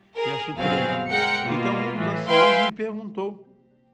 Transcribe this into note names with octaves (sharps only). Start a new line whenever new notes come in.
G#4 A#4
G1 B2 F#3 C4 G#4 F5
G#3 A#4 F#5 G5 C#7
B2 A#3 F4
A2 E3
B4 E5 F5 G5 G#5 C6